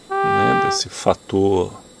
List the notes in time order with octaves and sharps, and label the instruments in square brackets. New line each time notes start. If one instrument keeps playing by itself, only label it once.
[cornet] G4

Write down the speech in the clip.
né, desse fator